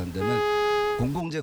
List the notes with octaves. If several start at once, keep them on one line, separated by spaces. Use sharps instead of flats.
G#4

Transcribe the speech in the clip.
한다면 공공재